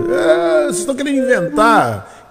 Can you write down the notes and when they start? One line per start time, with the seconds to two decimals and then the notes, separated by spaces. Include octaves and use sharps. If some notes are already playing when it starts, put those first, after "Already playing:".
Already playing: F4
1.14 C5
1.51 D4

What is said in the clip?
É, vocês estão querendo inventar.